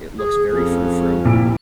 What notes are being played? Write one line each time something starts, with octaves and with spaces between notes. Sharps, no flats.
G#4
F2 C#4
A#2 E4 G4